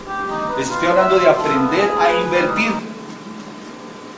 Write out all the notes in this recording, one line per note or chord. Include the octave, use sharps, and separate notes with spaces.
G4
D#4
B4
F4
E5
F4
A4
B3
G#4
B4
G3
D#4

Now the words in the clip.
les estoy hablando de aprender a invertir.